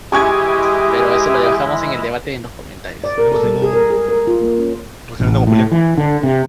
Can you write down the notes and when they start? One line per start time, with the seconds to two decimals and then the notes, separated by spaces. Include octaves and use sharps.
0.12 E3 G#3 E4 G4 G#4 G#5 C#6 G#6
3.04 D5
3.18 A#4
3.32 A4
3.44 G3
3.62 G#4
3.73 A#4
3.90 G#4
4.08 A#4
4.27 F4
4.41 A#3
4.59 C#4
5.20 A1
5.47 A2
5.72 E3
5.98 D3
6.23 C3